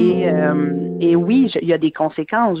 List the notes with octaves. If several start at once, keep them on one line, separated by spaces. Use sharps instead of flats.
F3 C4 F4 F#4 A4 A#4
F4